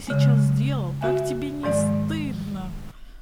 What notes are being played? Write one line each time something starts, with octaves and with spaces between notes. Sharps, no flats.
C#3 G#3
F#4 E5 G#5
G#2 D#3 F3 G#3 D5